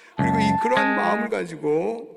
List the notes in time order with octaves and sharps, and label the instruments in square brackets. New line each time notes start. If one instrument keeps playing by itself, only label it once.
[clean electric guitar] C#2 F#2 [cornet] A5
[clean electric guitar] G#3